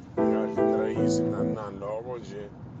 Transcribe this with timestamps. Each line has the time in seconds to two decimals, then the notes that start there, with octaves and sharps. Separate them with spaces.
0.17 A3 E4 G4 B4
0.56 A3 E4 G4 B4
0.96 A2 E3 B3
1.36 A2 E3 B3